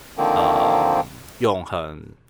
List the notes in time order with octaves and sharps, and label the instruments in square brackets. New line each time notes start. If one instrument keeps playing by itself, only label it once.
[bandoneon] D3 D#3 F3 A#3 C4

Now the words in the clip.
呃用很